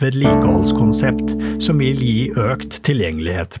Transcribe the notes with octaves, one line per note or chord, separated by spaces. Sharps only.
C2 A3 D4 A4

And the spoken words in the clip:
vedlikeholdskonsept som vil gi økt tilgjengelighet